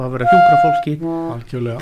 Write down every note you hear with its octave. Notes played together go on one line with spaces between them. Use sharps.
F5
E3